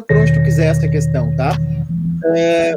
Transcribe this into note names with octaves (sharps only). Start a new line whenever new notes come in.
E2 B2 D#3 C#5 A#6